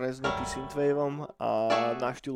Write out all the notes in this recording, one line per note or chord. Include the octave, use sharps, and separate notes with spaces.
F#3 G3 A3 A#4
A3 F#4 G#4 A4 D5